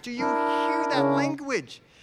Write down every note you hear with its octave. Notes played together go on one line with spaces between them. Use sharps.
D4 E4 A#4
C#3 C#4